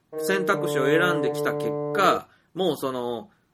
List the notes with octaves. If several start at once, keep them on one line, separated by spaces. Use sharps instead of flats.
D#3
D3
D3
D3
D#3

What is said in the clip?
選択肢を選んできた結果、もうその、